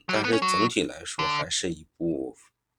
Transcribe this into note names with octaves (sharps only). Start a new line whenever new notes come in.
F#3
G3
B3
C#4
F#3
D3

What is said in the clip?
但是总体来说，还是一部。